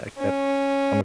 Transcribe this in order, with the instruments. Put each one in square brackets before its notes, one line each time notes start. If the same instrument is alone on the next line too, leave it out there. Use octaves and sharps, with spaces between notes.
[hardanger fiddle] C#4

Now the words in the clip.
accept. Kami